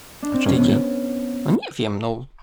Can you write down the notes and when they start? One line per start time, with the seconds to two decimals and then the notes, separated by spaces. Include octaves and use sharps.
0.23 D4
0.34 C4
0.45 C#4
0.57 B3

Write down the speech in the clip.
a czemu tydzień? Nie? No nie wiem, no